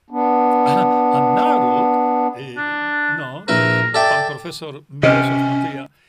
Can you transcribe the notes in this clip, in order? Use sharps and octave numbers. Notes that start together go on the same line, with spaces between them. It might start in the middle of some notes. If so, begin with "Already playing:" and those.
B3 D4
D4
A#1 E4 A#4 B4
A4 D5 E5 G5
C3 C#4 B4 D#5